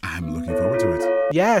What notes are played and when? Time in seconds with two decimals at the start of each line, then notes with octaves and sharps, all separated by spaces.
0.22 B3
0.48 E4 A4 C#5
0.74 F4
0.99 A4 C#5 F5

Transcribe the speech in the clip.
I'm looking forward to it. Yeah,